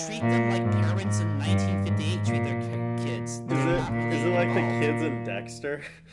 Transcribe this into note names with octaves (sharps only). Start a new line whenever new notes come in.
A#2
G#2
G#2
G2
G#2
A#2
A#2
C3
A#2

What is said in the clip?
treat them like parents in 1958 treat their ki- kids. Is They're it, not really is it like the kids in Dexter?